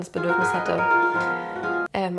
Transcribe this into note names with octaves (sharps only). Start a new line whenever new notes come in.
F4 G#4
F#4 A#4
G#4 B4
B4 D#5
B4 D#5
A#4 C#5
F4 G#4
F4 G#4
F3 G#3 B3 F4
F#4
F4 G#4